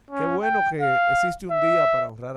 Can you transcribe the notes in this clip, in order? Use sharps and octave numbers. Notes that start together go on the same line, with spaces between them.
C#4
G5
F5
E5